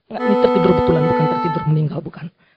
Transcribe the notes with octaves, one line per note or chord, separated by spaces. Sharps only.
B3 A4
A4